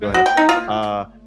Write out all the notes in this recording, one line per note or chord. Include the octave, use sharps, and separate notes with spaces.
F#4
G5
D#4
F4